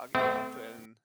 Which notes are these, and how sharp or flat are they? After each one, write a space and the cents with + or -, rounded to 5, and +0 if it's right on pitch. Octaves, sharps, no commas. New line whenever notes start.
A3 +0 C4 -35